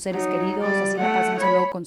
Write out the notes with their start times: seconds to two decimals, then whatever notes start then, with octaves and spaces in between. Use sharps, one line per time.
0.11 F#3 D#4
0.61 G3 D5
0.97 A3 F#5
1.38 C#5 B5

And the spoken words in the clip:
seres queridos, así la pasen solo con